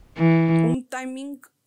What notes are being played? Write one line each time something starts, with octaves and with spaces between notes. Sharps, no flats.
E3